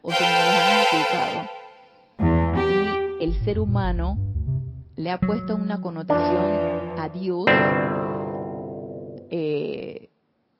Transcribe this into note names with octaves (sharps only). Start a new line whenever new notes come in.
A4 B4 C5 F5 G5
E2
G4
G1
A2
F2
A#2
G1
C#2
G2
D2
C3
F#3
F2 E3 F3 D4
G1 C2 B2 C4 D4